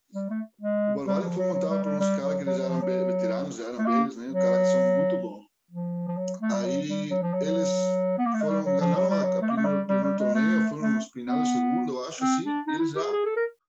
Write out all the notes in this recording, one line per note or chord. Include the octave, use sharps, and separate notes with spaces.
G3
A3
G#3
G3
F3
F#3
F#3
G3
G3
G3
F#3
F#3
F#3
F3
F#3
A3
A#3
F#3
F3
F3
F#3
A3
G3
F#3
G3
F#3
F3
F#3
F#3
B3
A#3
A3
G#3
G3
F#3
F3
F#3
G3
F#3
A3
A#3
A3
G3
G3
G3
G#3
A3
A3
B3
C4
D4
D#4
E4
G4
G#4
G#4
A4
A#4